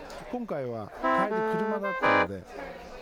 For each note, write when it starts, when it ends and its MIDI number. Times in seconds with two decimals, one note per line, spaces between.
1.03 1.24 60
1.03 1.24 64
1.30 1.76 57
1.83 1.99 72
2.02 2.22 60
2.02 2.22 63
2.02 2.22 68
2.02 2.22 71
2.02 2.22 74